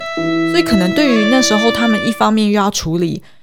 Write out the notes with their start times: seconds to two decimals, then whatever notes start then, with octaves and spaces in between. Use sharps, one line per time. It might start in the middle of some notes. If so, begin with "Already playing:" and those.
Already playing: E5
0.17 E3
0.67 E5
1.07 C#5
1.16 D5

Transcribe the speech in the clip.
嗯、所以可能对于那时候，他们一方面又要处理